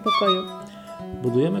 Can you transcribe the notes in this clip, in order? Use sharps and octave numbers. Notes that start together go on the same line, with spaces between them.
D6
C#6
D#6